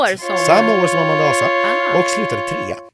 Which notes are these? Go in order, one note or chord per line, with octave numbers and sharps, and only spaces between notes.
F4 C#5